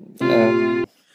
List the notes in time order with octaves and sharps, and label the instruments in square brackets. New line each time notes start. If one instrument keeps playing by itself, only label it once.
[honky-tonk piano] C3 [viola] F4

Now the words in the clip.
ähm,